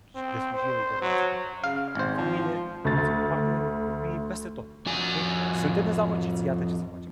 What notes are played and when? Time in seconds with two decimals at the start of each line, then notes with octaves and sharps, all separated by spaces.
0.15 C4
0.54 C5
1.02 F#3
1.64 C#3 F5
1.95 G#1 G#2 C5
2.17 F3
2.85 D2 A6
4.86 F2 F#4 G#5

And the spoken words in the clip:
de slujire și de relații pe care le avem noi. În familie, relații cu partenerul, cu copiii, peste tot. Okay? Suntem dezamăgiți, iată ce să facem.